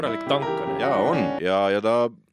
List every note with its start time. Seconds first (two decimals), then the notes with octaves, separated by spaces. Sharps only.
0.06 G3 E4
0.26 C#3 G4
0.42 A#4
0.47 E3 G4
0.67 C#3 G4
0.83 G3 F#4
0.97 D4
1.08 C#3
1.13 C#4